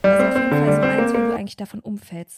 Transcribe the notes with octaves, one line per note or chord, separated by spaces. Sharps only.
G3
C4
C4
D3
G3
C4
A#3
A#3